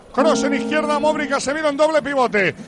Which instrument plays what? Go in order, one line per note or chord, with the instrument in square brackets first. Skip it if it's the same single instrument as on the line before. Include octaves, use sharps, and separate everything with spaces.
[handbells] A3 C4 C#4 A#4 G5 A5